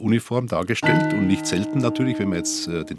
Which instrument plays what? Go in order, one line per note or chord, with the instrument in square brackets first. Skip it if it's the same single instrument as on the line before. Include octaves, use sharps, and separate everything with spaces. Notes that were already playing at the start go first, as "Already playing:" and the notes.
[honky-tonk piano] D#3 A5 F#6 B6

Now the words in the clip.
Uniform dargestellt und nicht selten natürlich, wenn wir jetzt äh, den